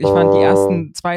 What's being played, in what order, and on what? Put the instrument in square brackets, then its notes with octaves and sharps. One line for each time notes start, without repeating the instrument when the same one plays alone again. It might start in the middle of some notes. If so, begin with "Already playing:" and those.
[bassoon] G2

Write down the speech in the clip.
Ich fand, die ersten zwei